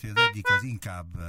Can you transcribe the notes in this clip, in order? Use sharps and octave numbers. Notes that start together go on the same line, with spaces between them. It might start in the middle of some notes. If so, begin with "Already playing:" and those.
A#4
B4